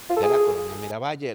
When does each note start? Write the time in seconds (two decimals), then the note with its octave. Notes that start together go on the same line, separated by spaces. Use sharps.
0.10 F4
0.17 A4
0.23 G#4